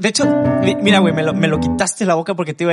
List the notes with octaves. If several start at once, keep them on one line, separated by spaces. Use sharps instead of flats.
C3 D4
C3
C3
G3
C3
G3
E2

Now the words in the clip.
De hecho, mi- mira, güey, me lo, me lo quitaste la boca porque te iba